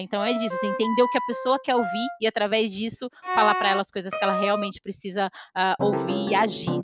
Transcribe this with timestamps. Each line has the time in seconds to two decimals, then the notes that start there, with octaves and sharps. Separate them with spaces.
0.19 E5
0.50 C5
0.83 B5
1.31 C5
1.76 F5
3.25 F#4
4.13 D#5
5.79 C#3 F#3 C4 B4
5.93 E4 G4 A4 A#4 C5
6.08 C#4 F4
6.27 A3 F#4 G4
6.67 C#3 F3 G#3 B3 C4 D4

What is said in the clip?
Então é disso, assim, entender o que a pessoa quer ouvir e através disso falar para ela as coisas que ela realmente precisa uh, ouvir e agir,